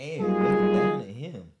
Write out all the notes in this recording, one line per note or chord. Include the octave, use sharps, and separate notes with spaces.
F#3 G3 A#3 D#4 F4 G#4